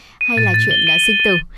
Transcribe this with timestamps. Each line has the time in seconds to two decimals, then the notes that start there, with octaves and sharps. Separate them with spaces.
0.21 D#7
0.37 A6
0.54 A6
0.71 G7
0.87 D#7
1.04 D#7
1.20 D#7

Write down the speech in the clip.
hay là Ừ. chuyện à, sinh tử